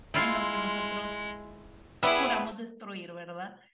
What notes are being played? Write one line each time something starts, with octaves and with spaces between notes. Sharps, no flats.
G#3 E4 F4 F5
G3 B3 E4 G#4 E5